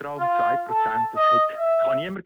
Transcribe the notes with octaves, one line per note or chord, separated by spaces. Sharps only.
F4
A4
D#5
E5